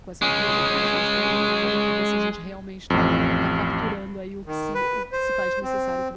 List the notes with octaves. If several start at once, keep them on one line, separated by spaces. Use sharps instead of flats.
G#3 C#4
A1 F2
D#3
B4
C5
C4